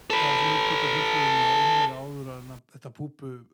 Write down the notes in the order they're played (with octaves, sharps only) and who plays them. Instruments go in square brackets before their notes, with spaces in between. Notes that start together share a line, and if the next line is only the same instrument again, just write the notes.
[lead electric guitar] A4 B4